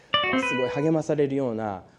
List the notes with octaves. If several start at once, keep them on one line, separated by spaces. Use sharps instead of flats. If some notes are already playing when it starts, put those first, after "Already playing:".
D5
F#4
C4
B4